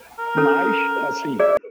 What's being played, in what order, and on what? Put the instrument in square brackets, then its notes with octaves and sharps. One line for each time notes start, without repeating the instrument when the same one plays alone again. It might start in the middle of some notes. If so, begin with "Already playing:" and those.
[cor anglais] A#4
[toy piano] C#4 A4
[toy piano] G#4 D5 [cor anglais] E5